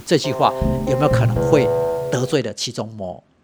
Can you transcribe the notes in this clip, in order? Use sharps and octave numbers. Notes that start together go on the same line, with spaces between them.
C3
D3 B3
C4
A#2
E2 C#3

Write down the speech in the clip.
这句话有没有可能会得罪了其中某